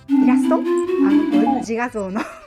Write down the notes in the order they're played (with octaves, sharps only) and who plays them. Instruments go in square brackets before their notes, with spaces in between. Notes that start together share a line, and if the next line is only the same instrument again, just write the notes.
[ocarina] C#4 [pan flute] D4
[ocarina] C4
B3
C4
[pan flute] E4
F4
F#4
[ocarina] C#4
[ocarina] D4 [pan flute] E4
[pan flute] A#3 [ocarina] D4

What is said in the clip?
イラスト？あのこう、はい。自画像の あ